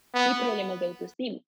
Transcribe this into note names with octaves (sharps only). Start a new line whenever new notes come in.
B3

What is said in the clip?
y problemas de autoestima.